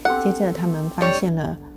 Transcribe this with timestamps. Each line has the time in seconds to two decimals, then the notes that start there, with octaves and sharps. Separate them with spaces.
0.05 C4 G4 A4 F#5
1.01 G3 C#5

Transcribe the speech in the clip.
接着，他们发现了